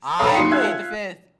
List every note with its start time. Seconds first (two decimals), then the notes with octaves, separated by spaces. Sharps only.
0.19 A4 C#5 F5 A#5 B5 D#6
0.35 D#2 F#3 C6 D#6 C7 C#7
0.51 F4 E5 F5 F#6 G#6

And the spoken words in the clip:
I plead the fifth.